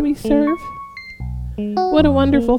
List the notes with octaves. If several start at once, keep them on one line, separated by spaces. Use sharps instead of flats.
A3
C#6
C7
B1
G#3
F#4
F2
A#3